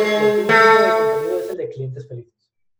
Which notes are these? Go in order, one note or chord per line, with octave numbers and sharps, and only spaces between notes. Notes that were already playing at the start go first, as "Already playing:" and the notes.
Already playing: G#3
A3